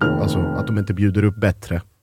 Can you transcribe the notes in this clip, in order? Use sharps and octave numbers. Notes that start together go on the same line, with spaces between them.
F1 D#2 D#3 F6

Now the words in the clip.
alltså att de inte bjuder upp bättre.